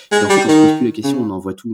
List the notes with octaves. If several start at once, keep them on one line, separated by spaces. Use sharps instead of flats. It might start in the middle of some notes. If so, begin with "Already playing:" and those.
G#3
G3
D#3
C#3